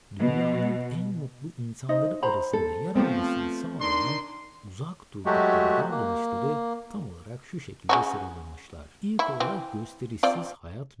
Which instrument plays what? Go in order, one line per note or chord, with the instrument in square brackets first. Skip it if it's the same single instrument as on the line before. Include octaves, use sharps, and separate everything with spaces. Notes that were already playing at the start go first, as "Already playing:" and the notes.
[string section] B2
[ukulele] D#4 C5 D#5
C5 A#5 B5
[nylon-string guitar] A4
[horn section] F3 [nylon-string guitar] A3 B3 C4
[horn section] D#3 D4 C6
[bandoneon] F#3 G#3 A3 F#4 G4
A#3
[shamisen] G#3 C#4 F#4
E4
E3 C4
C4 F4 D5